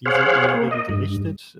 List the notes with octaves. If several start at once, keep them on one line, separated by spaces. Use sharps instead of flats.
G#4 C5 C#5 F5 F#5
A#3
D#5
G2